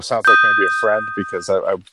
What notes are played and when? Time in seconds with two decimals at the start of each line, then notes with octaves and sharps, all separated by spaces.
0.25 D#6 G6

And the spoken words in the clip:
Sounds like maybe a friend because I, I